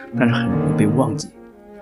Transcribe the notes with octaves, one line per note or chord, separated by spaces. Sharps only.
B2 A#3
D3 D#3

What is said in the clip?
但是很容易被忘记。